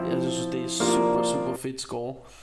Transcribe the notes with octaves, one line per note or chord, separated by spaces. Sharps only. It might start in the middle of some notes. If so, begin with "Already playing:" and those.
Already playing: F3 C4 E4
C3 F3 A#3 D4 F4